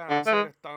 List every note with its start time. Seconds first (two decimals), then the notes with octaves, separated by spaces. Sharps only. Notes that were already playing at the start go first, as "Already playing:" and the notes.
0.10 D3
0.26 A3
0.34 G#3